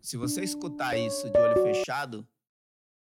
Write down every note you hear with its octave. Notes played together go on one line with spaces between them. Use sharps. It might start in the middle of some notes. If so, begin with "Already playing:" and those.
D4
C#5
D5
F#4